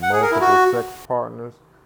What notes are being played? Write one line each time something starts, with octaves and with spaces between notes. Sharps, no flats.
F#5
G#4
A#4
E4
F#4